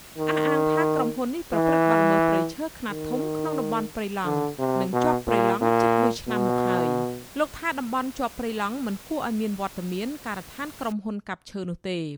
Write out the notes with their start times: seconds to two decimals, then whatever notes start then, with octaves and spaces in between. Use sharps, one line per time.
0.17 D#3
1.53 E3
2.89 D#3
4.25 D3
4.59 C3
4.93 B2
5.27 A#2
5.61 A#2
6.28 B2